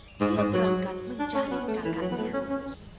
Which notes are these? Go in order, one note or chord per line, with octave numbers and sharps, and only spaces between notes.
G#2
G#2
F#3
D4
C#4
B3
A3
E3
F#3
B3
A3
C#4
C#4